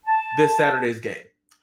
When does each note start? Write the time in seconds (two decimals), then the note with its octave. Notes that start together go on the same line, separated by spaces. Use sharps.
0.06 A5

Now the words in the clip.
this Saturday's game.